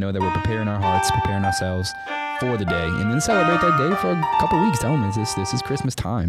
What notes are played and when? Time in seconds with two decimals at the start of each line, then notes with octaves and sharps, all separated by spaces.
0.20 D#4 A#5
0.82 G4 A5
0.95 G5
1.08 A5
1.44 G5
2.06 D4
2.68 A#3 F5
3.30 D#4 F5
3.40 D#5
3.52 D5
3.62 D#5
3.91 G4 D5
4.23 A#5
4.32 A5
4.46 A5
4.53 A#4 A#5
5.16 G4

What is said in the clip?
Know that we're preparing our hearts, preparing ourselves for the day, and then celebrate that day for a couple weeks. Tell them this is this is Christmas time.